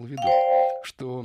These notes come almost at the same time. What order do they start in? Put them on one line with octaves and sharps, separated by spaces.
F5 G5 C5 D5